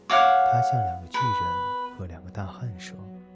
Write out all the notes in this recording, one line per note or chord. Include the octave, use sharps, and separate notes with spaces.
C#5 F5 F#5 D6
B4